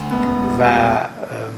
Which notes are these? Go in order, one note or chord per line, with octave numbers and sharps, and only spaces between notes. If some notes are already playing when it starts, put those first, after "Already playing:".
Already playing: D2
E1 B3
E1
G3